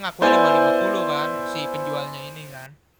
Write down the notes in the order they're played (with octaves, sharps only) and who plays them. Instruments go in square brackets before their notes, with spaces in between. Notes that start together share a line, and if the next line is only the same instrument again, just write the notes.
[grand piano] B3 E4 C5 D5 G#5